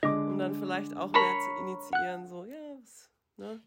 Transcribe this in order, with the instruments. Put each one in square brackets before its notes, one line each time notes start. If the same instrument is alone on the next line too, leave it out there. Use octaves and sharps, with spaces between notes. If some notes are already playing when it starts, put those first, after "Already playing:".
[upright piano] D3 G#3 D6 [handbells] D#5
[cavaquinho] A#4 C#5 B5 [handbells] A5
[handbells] F#5 F#6